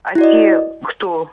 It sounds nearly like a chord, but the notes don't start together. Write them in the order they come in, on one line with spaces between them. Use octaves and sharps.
E4 F#4 D5 D#5